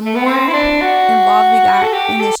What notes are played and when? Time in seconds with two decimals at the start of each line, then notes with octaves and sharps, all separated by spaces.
0.06 A3
0.15 B3
0.26 C4
0.48 E4
0.53 D4
0.81 F#4
1.82 A4
1.93 G4
2.20 A4